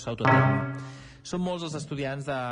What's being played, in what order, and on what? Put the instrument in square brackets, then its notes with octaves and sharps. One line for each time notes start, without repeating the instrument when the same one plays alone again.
[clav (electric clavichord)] C3 C#4